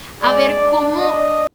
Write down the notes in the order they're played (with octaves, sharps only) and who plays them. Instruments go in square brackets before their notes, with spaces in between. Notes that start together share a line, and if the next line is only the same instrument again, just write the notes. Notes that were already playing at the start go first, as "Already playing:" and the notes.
[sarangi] G#3 [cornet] D5
[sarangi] D4
[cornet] D#5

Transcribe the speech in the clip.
a ver cómo